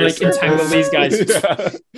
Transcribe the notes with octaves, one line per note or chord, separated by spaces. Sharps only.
C#5
D#3
C#5